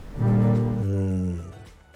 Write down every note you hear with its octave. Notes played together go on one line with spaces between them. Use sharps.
A#2 D3 G3 A#3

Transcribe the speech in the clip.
うん